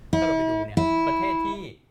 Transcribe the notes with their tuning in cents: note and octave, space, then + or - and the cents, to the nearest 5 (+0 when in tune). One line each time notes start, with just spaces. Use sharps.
E4 -40
E4 -10